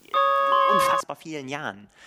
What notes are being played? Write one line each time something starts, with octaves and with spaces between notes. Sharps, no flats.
C#5 D#6
C6